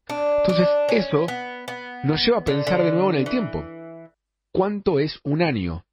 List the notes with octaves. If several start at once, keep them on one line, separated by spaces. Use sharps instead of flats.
D4
D4
C#4
B3
B3
D3
D3
E3